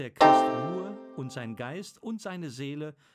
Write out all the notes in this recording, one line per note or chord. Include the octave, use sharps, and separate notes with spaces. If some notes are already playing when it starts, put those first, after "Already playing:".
A3 C4 D#4 G4